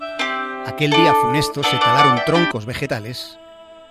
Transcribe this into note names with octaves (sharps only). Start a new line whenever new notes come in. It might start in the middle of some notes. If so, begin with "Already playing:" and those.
Already playing: E5 G5
C4 G4
D4 A4
B3 D4 A4 D5 F#5
D5 F#5
D5 F#5
E5 G5
D4 G4 G5 B5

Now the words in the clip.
Aquel día funesto se talaron troncos vegetales